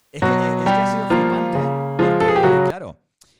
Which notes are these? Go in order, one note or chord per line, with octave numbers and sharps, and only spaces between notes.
B2 F#3 F#4
G3 G4
F3 A#3 F4
C#3
F3 G#3 F4
A4
G#4
G4
C#3 F#3 F#4